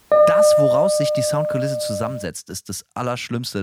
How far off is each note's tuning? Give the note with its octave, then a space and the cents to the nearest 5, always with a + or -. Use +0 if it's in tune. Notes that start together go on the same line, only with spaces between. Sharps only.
D5 +45